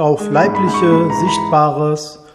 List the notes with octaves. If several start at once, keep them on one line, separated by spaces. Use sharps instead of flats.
G#3
B5
G#2
B5
G#2
C#6
G#2 B5
A#5
E3
B5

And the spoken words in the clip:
auf leibliche, sichtbares